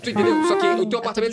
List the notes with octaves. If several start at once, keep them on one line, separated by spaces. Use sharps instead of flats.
G#3
F4
D#4
F4
G4
F4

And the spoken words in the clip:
Tu entendeu? Só que o teu É tudo apartamento.